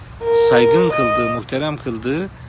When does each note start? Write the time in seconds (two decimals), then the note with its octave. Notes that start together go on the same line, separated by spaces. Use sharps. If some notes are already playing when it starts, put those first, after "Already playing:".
0.23 A#4
0.93 D#5